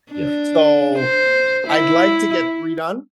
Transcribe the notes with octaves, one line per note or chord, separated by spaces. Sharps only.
D4
C5
E4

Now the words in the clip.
Yeah. So I'd like to get three done.